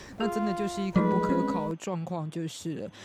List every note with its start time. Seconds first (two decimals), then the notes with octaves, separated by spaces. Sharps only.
0.20 F4 G#4
0.96 F3 F#3 G#3 A3 D#4 B4
1.29 C4 C#4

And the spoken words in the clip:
那真的就是一个不可考的状况，就是了。